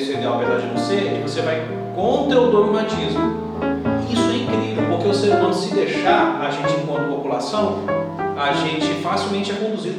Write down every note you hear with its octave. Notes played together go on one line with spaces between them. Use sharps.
A#2
G3 A#4
A#2 D4
A#2
A#2
G3
E2
E3
A3
E2
E4
A3
E2
C#4
A2 C#4
G3 E4
A2 E4
A2 D4
G3 C#4
F4
G3 E4
G3 D4
D4
C#3 F4
E4
C#3
E3 C#5
C#3 A#4
C#3
G2
E3 C#5
G2 G4
E3 E4
G2 D4
G2